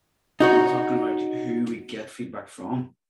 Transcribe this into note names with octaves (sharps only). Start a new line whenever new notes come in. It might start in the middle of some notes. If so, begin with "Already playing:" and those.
D#4 F#4 C#5